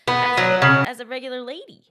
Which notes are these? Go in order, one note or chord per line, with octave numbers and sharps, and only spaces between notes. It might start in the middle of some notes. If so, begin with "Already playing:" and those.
B3
F#3
C#3